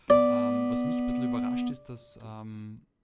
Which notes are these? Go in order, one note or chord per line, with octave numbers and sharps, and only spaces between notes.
B3 D5